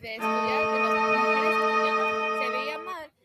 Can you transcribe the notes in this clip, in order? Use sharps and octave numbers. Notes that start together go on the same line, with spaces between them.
A3 D#5